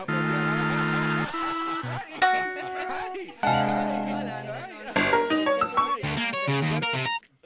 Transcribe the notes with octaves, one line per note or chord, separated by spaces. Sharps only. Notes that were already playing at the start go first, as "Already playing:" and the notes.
D#3 A3 F4
E4
B2
F#4
C3 G#3 D4 D#5 F5 F#5 G#5 A5
G1
A#4
D#4
C#5
E6
C#6
D2
A#3
C#5
C#3
D#2
A#4
C3
A#5